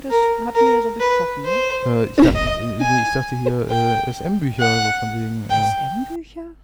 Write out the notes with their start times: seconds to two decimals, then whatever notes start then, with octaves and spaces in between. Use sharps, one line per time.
0.10 A#4
0.55 A#4
1.00 B4
1.45 C5
2.35 D#5
2.80 G#5
3.70 G5
4.60 F#5
5.50 G5